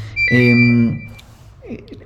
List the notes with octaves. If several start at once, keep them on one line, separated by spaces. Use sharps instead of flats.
D7
B6
D7